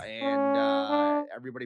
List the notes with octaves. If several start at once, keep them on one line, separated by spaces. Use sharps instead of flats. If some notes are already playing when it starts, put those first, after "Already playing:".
C#4
D4